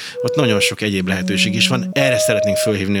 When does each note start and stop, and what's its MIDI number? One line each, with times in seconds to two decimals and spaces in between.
0.15 0.68 71
0.97 1.91 54
1.95 2.69 75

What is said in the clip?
Ott nagyon sok egyéb lehetőség is van. Erre szeretnénk fölhívni